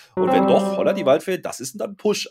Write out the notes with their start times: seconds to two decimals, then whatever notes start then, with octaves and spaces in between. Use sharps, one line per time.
0.17 F#3
0.27 C4
0.38 G3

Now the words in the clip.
Und wenn doch, holla die Waldfee, das ist dann Push.